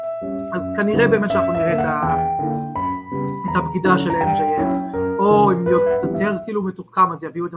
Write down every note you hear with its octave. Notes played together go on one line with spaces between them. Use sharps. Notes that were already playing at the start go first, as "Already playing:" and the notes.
Already playing: E5
G3 C#4
F#2
C#3 F#3 B3 E4
F#2 E5
E5
D3 A#3
F#5
E2 G5
D3 A#3 E4
F#2 B5
C#3 G3 B3
E2 A#5
D3 F#3 C#4 E4
A#5
G2 G5
F#3 C#4 E4
F#2 A#4
C#3 E3
G2 B4
E5
F#5
E3 G3 B3 E4
E5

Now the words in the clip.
אז כנראה באמת שאנחנו נראה את, ה, את הבגידה של MJF, או אם להיות קצת יותר כאילו מתוחכם אז יביאו את זה